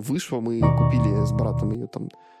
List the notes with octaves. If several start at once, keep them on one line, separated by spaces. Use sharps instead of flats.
D#2 B2 D#3 D5 A#5 C#6